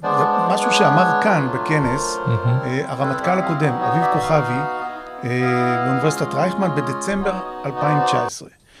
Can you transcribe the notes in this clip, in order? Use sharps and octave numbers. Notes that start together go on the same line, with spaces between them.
G#3 B3 D4 C5 D5
C5 D5
B4 C#5
F#3 A3 D4 F4
B4
A#4 C5
G3 C4 E4
C5
A4 B4
D5 E5
D#5 F5
B3 D#4 F#4
C#5 D#5
D5 E5
D#5 F5
B3 E4
D#5 F5
G#3 C#4 F4
C#5 D#5
B3 D#4 F#4
D#5
C5 D5
C5 D5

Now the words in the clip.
משהו שאמר כאן בכנס, אה, הרמטכ"ל הקודם, אביב כוכבי, באוניברסיטת רייכמן, בדצמבר 2019.